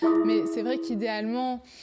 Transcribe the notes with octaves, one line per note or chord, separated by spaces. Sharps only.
E4 G#4 E5 C6 D#6